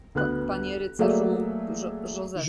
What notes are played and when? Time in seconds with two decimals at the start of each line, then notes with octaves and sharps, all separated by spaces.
0.15 D2 B3 F#6
0.99 F#3 A3 A#3 G#4 D5 E5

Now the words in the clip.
pa, panie rycerzu jo, Józef.